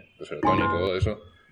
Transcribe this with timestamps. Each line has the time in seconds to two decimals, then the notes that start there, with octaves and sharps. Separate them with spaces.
0.43 C#2 G#2 E4 G#5 C6
0.58 F#1 E4 B4 C6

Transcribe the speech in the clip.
pues, el otoño y todo eso.